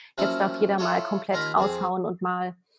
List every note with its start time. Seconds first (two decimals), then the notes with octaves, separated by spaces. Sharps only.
0.18 F3 F#3 A#3 C#4 E4
0.78 E4 F4 A4 C#5
1.33 D#2 F4 A#4 A#5 B5
1.58 F2 C4 G#4